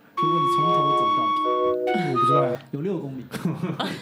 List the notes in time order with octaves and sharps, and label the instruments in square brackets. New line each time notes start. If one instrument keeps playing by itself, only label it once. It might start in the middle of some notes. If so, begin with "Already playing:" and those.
[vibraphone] F4 [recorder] C#6
[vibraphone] G#4 D#5 F#5
D#4
F#4 B4 D#5
[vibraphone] F4 [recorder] F#5
[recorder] D#6
[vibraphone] B4 D#5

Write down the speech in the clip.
如果你从头走到底，我不知道呀， 有六公里。